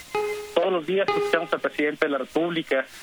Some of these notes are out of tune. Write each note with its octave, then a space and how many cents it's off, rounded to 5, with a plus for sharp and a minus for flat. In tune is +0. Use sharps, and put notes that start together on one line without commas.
G#4 +15
G#4 -25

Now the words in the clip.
Todos los días escuchamos al presidente de la República